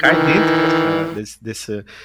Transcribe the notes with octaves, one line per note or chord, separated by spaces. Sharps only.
D#3 E3